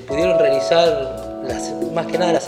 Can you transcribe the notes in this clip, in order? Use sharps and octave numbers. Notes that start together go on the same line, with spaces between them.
F#3 E5
E5
F#3 F#5
E5
F#3
A2
E3 F#5
A2
E3 F#5
E5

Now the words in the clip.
pudieron realizar, las, más que nada las